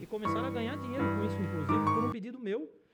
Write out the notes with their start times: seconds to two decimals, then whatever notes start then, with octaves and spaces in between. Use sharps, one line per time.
0.25 G2 E3 C#6
0.97 G2 E3
1.69 G#2 D#3 D6
1.87 C#6